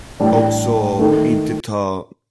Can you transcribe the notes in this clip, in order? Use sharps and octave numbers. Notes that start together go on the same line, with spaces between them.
A2 G3 D4
D#3 A3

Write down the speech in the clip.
också inte ta...